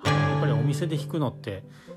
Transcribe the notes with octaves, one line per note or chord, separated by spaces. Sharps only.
A2 D3 D5 G#5